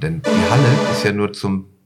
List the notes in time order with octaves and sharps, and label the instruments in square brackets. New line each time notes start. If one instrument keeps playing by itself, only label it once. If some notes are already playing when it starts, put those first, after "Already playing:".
[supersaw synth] G#3 A3 D4 B4 D5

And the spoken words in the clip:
Denn die Halle ist ja nur zum